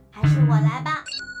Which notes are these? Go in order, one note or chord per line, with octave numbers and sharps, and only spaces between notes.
D3 D#3